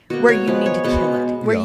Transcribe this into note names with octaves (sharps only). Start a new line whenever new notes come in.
B2 A#3 F#4
C#5
F3 G#3 B3 B4
C#5
B2 G#3 B3 F#5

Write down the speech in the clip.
where you need to kill it. Where Yeah.